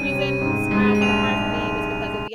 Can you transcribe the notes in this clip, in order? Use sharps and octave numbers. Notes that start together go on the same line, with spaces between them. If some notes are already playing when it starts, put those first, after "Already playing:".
Already playing: C3 G3 C#4 D#7
C3
G#2
G#3
D#7
A#1 F7